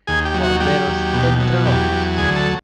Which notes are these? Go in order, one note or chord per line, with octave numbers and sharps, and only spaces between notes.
D#2 G#4
G4
F#3
F#4
F#3 G4
D#2
B2
F#3
E2 G4
F#3
D2 G#4
A4